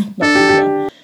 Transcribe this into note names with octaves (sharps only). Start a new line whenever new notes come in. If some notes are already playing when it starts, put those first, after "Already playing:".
D4 A4
G4
G4